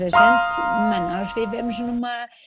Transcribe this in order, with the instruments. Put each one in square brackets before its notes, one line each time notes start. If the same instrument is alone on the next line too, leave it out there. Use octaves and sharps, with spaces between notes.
[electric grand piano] F5 A#5 C6 D#6 F6